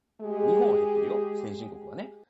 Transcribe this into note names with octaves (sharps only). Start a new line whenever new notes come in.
G#3 G4 G#4